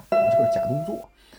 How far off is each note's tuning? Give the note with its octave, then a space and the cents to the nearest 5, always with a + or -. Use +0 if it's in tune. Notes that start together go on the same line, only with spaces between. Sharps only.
E5 +30